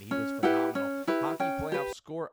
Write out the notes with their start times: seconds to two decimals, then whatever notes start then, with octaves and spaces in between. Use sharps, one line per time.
0.11 C#4
0.43 E4 G4 B4 F#5
0.75 C#4
1.07 E4 G4 B4
1.40 C#4 G5
1.72 G4 B4